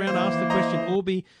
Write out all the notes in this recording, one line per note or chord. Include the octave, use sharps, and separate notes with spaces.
E3 A#3 C5
C5 D#5 A#5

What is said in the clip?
around, Ask the yeah. question. Orbi,